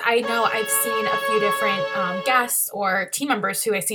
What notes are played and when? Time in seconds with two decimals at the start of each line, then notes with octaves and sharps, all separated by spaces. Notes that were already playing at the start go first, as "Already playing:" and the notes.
0.20 A4 C#5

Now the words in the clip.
I know I've seen a few different um, guests or team members who I see